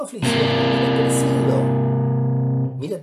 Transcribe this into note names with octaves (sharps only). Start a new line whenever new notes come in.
C3 A#3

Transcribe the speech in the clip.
aflicción hubiera perecido. Mira,